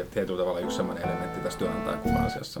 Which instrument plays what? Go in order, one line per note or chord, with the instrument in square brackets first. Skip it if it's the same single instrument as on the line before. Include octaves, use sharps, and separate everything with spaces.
[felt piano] A3 B3 C4
[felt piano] A1 F#5 D7 [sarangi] A4
[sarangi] A3
[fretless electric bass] D1 A#3 [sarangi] F#5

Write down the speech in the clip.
tietyllä tavalla yksi sellainen elementti tässä työnantajakuva-asiassa,